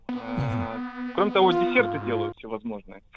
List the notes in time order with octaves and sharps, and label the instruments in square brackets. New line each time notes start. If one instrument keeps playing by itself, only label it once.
[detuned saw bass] B3
[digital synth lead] F4
[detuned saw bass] G#2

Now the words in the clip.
Э, Кроме того, десерты делают всевозможные.